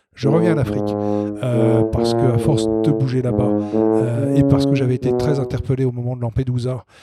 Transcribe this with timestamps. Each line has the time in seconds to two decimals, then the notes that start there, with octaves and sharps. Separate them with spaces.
0.23 A2
0.66 G#2
1.53 A2
1.98 A#2
2.40 A2
3.28 G#2
3.72 A2
4.15 C#3
5.03 B2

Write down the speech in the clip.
je reviens à l'Afrique euh, parce que à force de bouger là-bas euh, et parce que j'avais été très interpellé au moment de Lampedusa